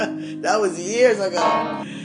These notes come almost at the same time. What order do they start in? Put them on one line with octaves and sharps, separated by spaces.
A#3 A3 D#4